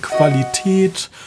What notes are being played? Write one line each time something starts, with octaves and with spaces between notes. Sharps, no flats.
F#4 D#5 F#5